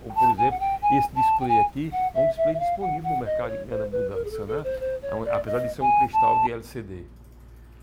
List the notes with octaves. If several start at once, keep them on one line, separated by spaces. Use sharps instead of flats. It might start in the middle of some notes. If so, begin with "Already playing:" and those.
A5
G#5
F#5
G5
G#5
A5
G5
G#5
F#5
E5
E5
E5
F5
F#5
F#5
D#5
C5
C#5
C5
B4
A#4
G#4
A4
A4
C5
C5
C#5
D5
D#5
G#5
A5